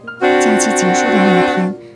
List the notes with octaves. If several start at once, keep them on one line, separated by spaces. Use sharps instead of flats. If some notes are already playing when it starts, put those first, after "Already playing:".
C4 D4 F#4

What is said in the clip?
假期结束的那一天，